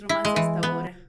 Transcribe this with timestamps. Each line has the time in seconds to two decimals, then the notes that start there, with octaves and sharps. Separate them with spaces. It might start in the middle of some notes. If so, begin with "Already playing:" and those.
0.09 E4
0.25 G#3
0.36 E3
0.63 B3